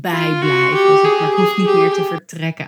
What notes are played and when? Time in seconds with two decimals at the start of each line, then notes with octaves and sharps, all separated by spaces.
0.11 F4
0.42 F#4
0.74 G4
1.05 G#4
1.35 G#4
1.66 G4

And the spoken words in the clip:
blijven, zeg maar. Ik hoef niet meer te vertrekken